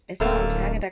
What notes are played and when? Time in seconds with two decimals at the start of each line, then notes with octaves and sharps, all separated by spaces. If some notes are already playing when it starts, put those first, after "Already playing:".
0.20 D1 F#2 A3 A#3